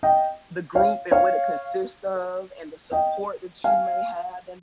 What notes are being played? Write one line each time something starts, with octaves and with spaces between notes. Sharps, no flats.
D#5 G5
C#5 F5
C#5 F5
D#5 G5
F5 G#5